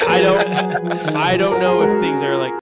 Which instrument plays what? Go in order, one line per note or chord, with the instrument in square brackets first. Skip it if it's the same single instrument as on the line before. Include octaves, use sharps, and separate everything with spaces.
[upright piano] A#4
[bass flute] F3 [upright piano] G#4 B4
[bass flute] F#3
F3
D#3
F3
[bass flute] F#3 [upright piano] A#4
[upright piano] G#4
[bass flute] G#3 [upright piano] F#4 A#4
[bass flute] C#4
F4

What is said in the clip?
I don't I don't know if things are like